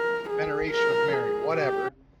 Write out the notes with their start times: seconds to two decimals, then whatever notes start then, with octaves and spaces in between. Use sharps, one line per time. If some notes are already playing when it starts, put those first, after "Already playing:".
Already playing: A#4
0.30 G#4
0.72 A#4
1.13 G#4
1.55 G4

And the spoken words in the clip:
veneration of Mary, whatever.